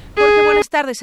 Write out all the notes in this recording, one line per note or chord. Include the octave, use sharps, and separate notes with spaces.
G#4